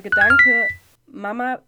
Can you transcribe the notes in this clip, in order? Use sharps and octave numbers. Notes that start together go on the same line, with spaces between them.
F#6
G#6
F6
B6